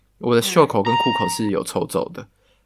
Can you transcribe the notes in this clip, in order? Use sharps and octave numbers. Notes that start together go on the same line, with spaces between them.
A#5